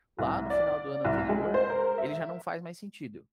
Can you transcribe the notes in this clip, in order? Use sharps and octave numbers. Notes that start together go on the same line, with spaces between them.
C2
D5
C2
G#3
C5
A#4
E5